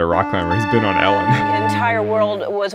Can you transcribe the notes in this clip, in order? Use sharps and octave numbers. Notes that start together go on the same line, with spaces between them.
D4
A5
G#2